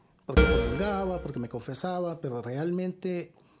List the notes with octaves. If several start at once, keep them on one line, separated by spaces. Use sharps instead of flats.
B1 A#4